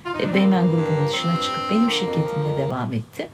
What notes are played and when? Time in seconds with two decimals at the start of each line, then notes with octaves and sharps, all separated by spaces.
0.05 F4
0.14 D#4
0.23 D4
0.32 C4
0.40 F3 A#3
0.58 G2
0.77 G2
0.95 F3
1.13 F3 C4
1.32 G2
1.50 G2
1.68 F3
1.87 D3 A#3
2.05 F2
2.24 F3
2.42 F2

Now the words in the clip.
e, Beymen grubunun dışına çıkıp benim şirketimle devam etti.